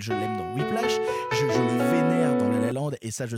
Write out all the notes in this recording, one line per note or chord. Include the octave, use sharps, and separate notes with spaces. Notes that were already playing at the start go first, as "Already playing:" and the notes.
F#4
A3 F#4
A4
B4
A4
E4
B3 F#4
C#4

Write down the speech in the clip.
Je l'aime dans Whiplash, je, je le vénère dans La La Land, et ça, je